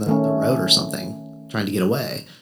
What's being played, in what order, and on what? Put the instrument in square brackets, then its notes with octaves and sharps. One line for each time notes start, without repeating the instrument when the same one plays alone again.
[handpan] D#3 A3 C#4